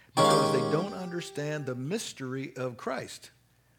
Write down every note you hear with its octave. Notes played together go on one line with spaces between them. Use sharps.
D#2 D#3 G#3 C#4 G5
F5
G4 G5